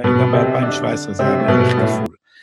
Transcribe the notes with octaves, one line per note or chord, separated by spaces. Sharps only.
B2 B3
C3 C4
D3 D4
C3 C4
A3
B2 B3
A2 A3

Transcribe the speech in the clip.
גם ב-2017 זה היה בערך כפול.